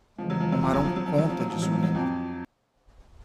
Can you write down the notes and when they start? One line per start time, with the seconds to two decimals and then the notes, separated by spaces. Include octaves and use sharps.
0.18 E2 C#3 E3 F3 G#3
0.30 F#3
0.40 F3
0.52 F#3
0.63 F3
0.73 F#3
0.84 F3
0.96 F#3
1.06 F3
1.18 F#3
1.29 F3
1.40 F#3
1.49 A2 E3 F3 G#3 B3
1.62 F#3
1.72 F3
1.83 F#3
1.95 F2 F3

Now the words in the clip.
tomaram conta de sua vida.